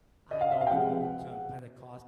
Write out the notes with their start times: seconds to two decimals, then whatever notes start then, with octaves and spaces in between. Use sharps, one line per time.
0.31 D#5
0.41 F5
0.51 E5
0.61 F5
0.67 G5
0.71 C3 F3 G#3 C4 F#5